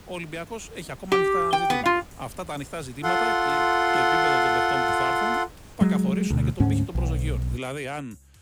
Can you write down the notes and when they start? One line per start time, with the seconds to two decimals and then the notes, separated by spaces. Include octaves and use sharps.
1.12 G4
1.53 G5
1.70 B3
1.86 F4
3.04 F4 A4 F#5 C6
5.81 F#3 G#3
6.30 D2 B2
6.60 D2 G#2 C#4
6.95 B1